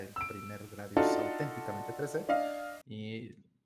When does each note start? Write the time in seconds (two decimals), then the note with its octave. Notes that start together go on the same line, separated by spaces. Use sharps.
0.16 E6 D7
0.97 D4 D#4 F4 F#4 A4
2.29 D4 D#5 F5